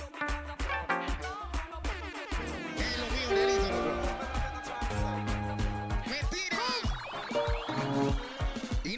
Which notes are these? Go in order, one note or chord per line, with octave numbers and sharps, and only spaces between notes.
D4
C#5 G5 A5
F3 A#3 C#4 G4
F#5
F#2 D#3 E3 A#3 C4
G4
A#2 F3 A#3 D5
G#2
A#4 D5
B1 C#3 D#4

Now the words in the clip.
Es lo mío, Onelito, loco. Mentira. Y